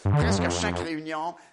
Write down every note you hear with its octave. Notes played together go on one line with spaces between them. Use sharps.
G2
D3
E2
G2
F2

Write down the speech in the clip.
presque à chaque réunion,